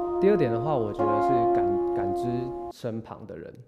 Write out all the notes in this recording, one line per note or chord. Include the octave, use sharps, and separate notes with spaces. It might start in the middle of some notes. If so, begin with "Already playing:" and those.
Already playing: D#4 F4
C#4 F4